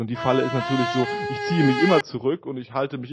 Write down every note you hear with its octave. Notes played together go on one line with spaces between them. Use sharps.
E4
F4
G#4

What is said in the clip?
Und die Falle ist natürlich so, ich ziehe mich immer zurück und ich halte mich